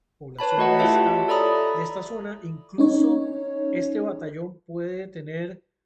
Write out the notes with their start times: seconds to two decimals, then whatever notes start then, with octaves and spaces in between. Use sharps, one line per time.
0.39 B4 C#5 A5 B5
0.57 A3 F#4 D#5 F#5
0.79 E4 F4 G4 C#5 E5 A5
1.28 A4 D5 A#5 B5 D#6
2.78 C#4 D#4 C#5